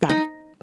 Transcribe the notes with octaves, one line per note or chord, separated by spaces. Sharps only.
D#4